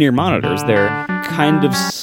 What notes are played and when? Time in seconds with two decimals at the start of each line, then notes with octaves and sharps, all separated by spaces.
0.18 G2
0.31 A2
0.43 B2 D3
0.65 B2
0.76 D4
0.87 A2
1.09 F#3 D4
1.30 E3
1.41 G3
1.52 F#3
1.73 C#4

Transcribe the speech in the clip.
ear monitors, they're kind of